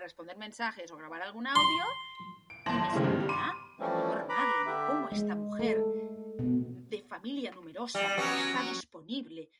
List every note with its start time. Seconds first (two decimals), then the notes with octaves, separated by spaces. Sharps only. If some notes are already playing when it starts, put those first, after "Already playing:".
1.56 C6
2.50 D7
2.66 G1 E3 A5 C6 A#6 F#7
2.93 D#3 F3 G#3 A3 C#4 E4
3.04 G2 B2 G3
3.29 B5 C6 D6 D#7
3.80 E3 F3 G3 A3 C4 C#4
4.29 B4 A#5 B5 D6
4.66 D3 G4 E5
5.12 G#3
5.59 A3
6.39 B2
7.95 G3
8.17 F#3 B3 C#4
8.54 F#3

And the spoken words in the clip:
responder mensajes o grabar algún audio y me sentía la peor madre, ¿no? ¿Cómo esta mujer de familia numerosa está disponible